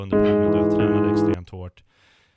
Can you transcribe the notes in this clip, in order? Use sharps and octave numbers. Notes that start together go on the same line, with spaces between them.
G#2 G#3
E3
G#2 G#3
E3